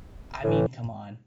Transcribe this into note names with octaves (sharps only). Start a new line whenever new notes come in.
A2 E3